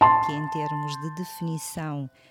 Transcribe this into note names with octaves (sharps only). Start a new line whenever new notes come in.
A5 C6